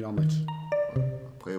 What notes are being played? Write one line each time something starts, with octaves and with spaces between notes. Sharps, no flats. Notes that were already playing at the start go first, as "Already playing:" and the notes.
D#3
A#5
D5
C3